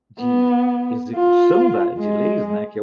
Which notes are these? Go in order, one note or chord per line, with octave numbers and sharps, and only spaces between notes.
B3
F4
G#3